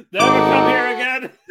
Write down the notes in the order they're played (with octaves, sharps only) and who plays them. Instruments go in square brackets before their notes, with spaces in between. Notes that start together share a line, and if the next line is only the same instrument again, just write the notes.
[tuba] G#1 [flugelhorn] D#4 [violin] F#4 A4 [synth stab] D6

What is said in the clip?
Never come here again.